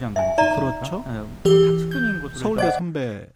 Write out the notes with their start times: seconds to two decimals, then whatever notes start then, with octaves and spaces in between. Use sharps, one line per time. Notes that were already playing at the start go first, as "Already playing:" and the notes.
0.16 E5 G#5
0.38 D#4 D5 E5 A#5
1.45 E3 G4
1.91 G6
2.58 C5 D5 D#5 F#5 D6